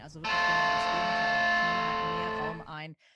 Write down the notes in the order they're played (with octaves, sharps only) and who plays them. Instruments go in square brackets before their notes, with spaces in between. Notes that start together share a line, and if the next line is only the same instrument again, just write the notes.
[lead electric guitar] A3 F4